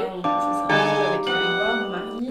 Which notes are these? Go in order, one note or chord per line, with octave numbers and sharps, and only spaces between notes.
G2 D4 F5 G5 D6
D3 G3 G#3 D#4 A4 G#5 A#5
B3 F#5 F#7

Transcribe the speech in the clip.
On, fait ça un peu avec Edouard, mon mari.